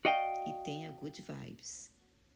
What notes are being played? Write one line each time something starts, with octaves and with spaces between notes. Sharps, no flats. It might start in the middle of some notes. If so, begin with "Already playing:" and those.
F#4 D5 D#5 F5 G5